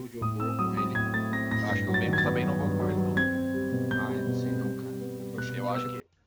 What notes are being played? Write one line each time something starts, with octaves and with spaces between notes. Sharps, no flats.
A2 D#6
C4 E6
F#3 D#6
C4 D#6
A2 G#6
A3 A6
C4 A#6
A2 A#6
G2 A#6
F#3
A6
D#3
G#6
A6
B3
F#3
G2
F#3
F#3
C4 G#6
C4
G3
B2
B2 G6
G3
B2
C4
G3
G3
B3
G3
B2 F#6
B3
B3 E6